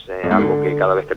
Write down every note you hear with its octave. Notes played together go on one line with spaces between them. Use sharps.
F2
G#2
D3